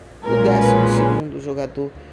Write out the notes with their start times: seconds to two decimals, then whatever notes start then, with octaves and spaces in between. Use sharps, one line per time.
0.25 B1 A#2 G#3 C#4 A#4
0.61 B4